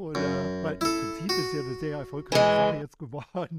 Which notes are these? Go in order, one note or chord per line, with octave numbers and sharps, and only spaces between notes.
F#2
E4 A4
F#4
E3 G#3